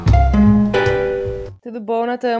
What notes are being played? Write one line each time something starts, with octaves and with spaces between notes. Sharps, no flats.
F5
G#3
G4 B4 D5 G#5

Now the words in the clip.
Tudo bom, Natan?